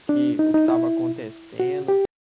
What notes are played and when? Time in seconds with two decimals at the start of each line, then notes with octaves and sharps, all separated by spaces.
0.09 D4
0.39 D#4
0.54 D#4
0.68 E4
1.60 F#4
1.88 G4